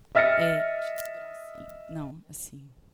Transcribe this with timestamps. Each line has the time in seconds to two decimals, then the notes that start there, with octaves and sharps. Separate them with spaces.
0.15 D#5 E5 F6 A6 A#6 C#7